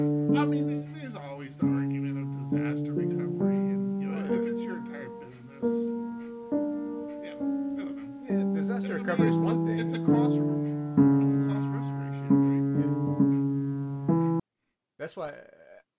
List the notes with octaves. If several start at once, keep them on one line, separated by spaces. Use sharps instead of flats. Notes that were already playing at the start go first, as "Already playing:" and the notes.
Already playing: D3
D3
C#3
D3
F3
G3
A#3
A#3
D4
C#4
G3
E3
D3
C#3
C#3
D3
D3
C#3
E3